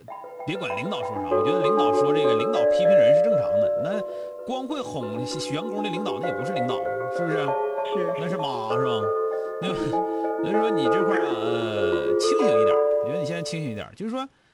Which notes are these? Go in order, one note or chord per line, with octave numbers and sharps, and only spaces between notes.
E5 G5 B5
B4
E5 G5 B5
B4
E5 G5 B5
B4
E5 G5 B5
D4
F#4 A4 C#5
D4
F#4 A4 C#5
D4
F#4 A4 C#5
D4
F#4 A4 C#5
A#4
D5 F5
A#4
D5 F5
A#4
D5 F5
A#4
D5 F5
F#4
B4 E5
F#4
B4 E5
F#4
B4 E5
F#4
B4 E5
D4
F#4 B4
D4
F#4 B4
D4
F#4 B4
D4
F#4 B4
G4
C5 F5
G4
C5 F5
G4
C5 F5
G4
C5 F5
G#4
C#5 E5 A5 C#6
G#4
C#5 E5 A5 C#6
G#4
C#5 E5 A5 C#6
G#4
C#5 E5 A5 C#6
F#4
A4 C5 D#5 G5
F#4
A4 C5 D#5 G5
F#4
A4 C5 D#5 G5
F#4
A4 C5 D#5 G5
E4
A4 C5 D#5 G#5
E4
A4 C5 D#5 G#5
E4
A4 C5 D#5 G#5
E4
A4 C5 D#5 G#5
F4
G#4 C5
F4
G#4 C5
F4
G#4 C5
F4
G#4 C5
A4
D5 F#5 B5
A4
D5 F#5 B5